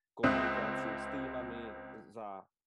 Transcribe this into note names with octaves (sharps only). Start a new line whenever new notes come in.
C#2 C4 E5 D#6 F#6